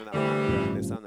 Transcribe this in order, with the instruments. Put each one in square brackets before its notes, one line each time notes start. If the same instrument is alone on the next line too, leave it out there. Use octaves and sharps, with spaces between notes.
[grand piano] D3 A3 D4 G4 C5 [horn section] E3 G3
[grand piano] A1 G2 F3